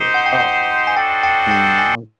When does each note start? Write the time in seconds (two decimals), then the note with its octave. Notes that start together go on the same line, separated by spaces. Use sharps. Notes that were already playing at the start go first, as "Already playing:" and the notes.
Already playing: D#4 G4 C5
0.14 F#5
0.26 G5
0.38 F#5
0.87 G#5
0.96 D4 F#4 A4 C5 D#5 G5
1.23 G5
1.51 G5
1.78 G#5